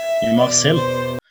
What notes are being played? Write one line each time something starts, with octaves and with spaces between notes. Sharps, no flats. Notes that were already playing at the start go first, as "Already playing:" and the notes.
Already playing: E5
E2 B2 B3 D5
C5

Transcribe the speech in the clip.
i Marsil.